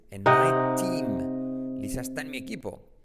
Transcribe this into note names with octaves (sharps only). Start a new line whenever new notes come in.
C3 D#4 D#5 F#5